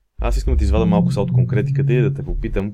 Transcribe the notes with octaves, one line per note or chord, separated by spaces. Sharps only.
G1
C2
F3
C3
B2
C#3
D#1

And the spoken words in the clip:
Аз искам да ти извада малко са от конкретиката и да те попитам.